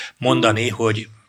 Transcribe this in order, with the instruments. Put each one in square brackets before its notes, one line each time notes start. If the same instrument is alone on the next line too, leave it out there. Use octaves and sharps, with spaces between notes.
[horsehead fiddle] E4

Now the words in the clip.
mondani, hogy